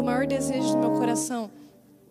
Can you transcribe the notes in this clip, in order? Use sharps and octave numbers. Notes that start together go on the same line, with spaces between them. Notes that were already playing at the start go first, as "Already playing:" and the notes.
Already playing: D#2 D#3 C#4
C#3 G#3 D#4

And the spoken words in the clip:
o maior desejo do meu coração